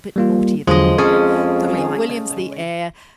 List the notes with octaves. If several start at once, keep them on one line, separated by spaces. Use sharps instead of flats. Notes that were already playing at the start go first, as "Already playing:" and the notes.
G3 A#3 F4
E2 D3 F3 F#3 G#3 D#5
F2 C#4 G#4 F5 A5 D#6